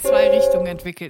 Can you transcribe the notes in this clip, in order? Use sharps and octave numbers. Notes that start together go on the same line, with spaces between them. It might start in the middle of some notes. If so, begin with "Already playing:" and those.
C#4 G4 C5